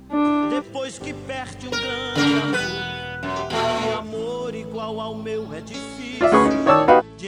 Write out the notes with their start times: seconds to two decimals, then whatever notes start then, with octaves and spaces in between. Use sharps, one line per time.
0.12 D4
1.72 A#4
2.15 C#3 A#4
2.53 B3 B4
3.23 F#2
3.50 A#2 A3
6.21 F4 D5 E5
6.32 D2 C#4 G#4 B4 C#6
6.45 C#4 D#4
6.66 D#3 C#5 D5 A5 E6
6.88 B3 D#4 F#4 G4 B4 F5